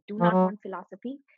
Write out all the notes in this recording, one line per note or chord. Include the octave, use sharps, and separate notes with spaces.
F3
F#3